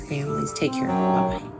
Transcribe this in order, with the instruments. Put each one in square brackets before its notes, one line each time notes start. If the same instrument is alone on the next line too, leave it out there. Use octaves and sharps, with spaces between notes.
[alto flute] A4
C4
[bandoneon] F#2 F#3 [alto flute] G5